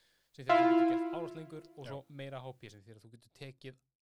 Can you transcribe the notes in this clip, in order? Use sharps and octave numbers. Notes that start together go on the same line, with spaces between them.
E4 F4 F5